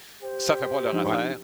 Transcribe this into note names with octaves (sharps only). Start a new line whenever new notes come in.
G4 C5
F3 D4 D#4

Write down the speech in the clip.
Ça fait pas leur affaire.